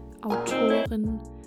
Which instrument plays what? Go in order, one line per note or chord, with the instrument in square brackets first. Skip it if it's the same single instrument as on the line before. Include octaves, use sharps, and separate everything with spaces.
[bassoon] A#2 [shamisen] G#3 A#4 G#5
[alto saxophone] C4 [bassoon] D#4
[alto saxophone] E4 [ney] C#5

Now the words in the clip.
Autorin,